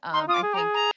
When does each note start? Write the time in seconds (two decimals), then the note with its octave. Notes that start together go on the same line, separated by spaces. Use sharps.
0.13 D#4 C6
0.28 F4 D#6
0.33 D6
0.43 G#4
0.54 G4 A#5
0.59 G#4
0.74 A#5